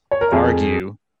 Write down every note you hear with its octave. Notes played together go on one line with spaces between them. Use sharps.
C#5
A#4
F2 G#4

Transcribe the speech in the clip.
argue